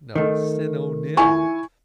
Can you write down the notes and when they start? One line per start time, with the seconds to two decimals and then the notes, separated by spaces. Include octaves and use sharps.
0.16 D#3 A3
1.17 E4 G#5 C#6